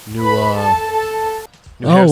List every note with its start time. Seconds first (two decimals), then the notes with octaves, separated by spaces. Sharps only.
0.21 B4 B5
0.58 A4 A5
0.94 A4 A5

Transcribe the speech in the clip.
New uh new Oh, hairstyle.